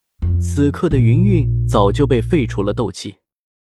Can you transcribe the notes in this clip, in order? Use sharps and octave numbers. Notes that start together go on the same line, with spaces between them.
F2
A#1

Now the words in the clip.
此刻的云韵早就被废除了斗气。